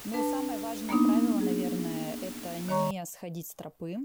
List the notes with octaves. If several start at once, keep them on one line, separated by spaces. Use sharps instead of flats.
D4 B4 A5
A#3 B3 D4 D#4
G#4
D#3 C#5 A#5 C#6